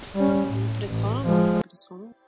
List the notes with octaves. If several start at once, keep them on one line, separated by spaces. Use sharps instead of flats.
G3 C#4
A2
A1
F3 G#3